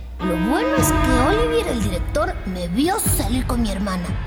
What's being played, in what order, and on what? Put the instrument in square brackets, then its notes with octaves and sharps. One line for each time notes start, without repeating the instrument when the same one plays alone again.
[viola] D#4 E4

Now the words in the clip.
Lo bueno es que Olivier, el director, me vio salir con mi hermana.